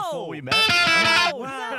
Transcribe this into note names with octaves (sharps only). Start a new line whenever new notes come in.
A4
F4
E4
E4
F4